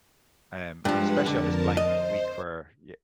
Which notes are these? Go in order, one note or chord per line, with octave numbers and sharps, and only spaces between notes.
G2 F3 G#3 B4 F#5
F2 D3 A#4 A5
C5 D#5